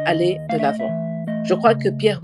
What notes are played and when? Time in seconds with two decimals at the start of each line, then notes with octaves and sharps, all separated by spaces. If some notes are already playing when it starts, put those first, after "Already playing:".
Already playing: D3 D#5
0.10 D#2
0.49 A3 F5
0.60 E5
0.69 D#5
0.80 E5
0.89 E3
1.27 A3 D#5
1.67 C#3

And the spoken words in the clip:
aller de l'avant. Je crois que Pierre